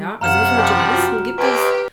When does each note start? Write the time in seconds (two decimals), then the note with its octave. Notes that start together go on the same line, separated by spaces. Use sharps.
0.21 F#2 C3 F5 F#5 A#5 F6 E7
0.56 F3 G3
0.90 F4 F#4
1.38 D#2 G4 B4